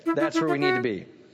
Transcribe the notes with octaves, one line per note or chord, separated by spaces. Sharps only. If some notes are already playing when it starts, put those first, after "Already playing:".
E4
E4
E4
F4
F#4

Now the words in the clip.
That's where we need to be.